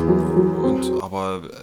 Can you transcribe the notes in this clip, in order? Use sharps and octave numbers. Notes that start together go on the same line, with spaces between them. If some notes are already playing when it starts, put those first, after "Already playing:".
Already playing: E2
F#3
F#3
C4